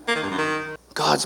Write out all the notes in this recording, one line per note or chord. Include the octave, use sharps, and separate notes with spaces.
A#3
D#3
G2
F#2
D#3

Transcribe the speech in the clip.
God's